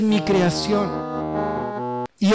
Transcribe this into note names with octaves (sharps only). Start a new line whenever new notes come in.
D#3
D#2
D#2
B3
D#3
D#2
G#3
B2
B2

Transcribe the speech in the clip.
mi creación. Y